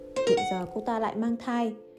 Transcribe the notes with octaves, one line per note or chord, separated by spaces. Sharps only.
C5
A#4
F#5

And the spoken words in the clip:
Hiện giờ cô ta lại mang thai.